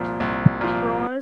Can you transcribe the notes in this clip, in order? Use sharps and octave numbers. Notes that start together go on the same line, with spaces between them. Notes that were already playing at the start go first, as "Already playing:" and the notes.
Already playing: C2 A#2 F3
C2
A#2 F3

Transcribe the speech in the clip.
Brawl